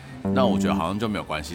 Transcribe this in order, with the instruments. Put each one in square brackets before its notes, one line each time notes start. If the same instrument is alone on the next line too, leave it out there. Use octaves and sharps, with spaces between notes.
[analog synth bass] G2